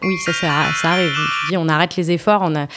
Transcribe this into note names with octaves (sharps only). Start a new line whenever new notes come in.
C#6 C7 D7
F6 G6 A#6 B6 D#7 F7
C#6 F6 G6 A6 F#7
E6 F#6 D#7
G6 D7 G7
D6 F#6 E7 F#7